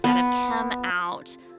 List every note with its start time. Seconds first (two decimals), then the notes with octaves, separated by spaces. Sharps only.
0.04 B3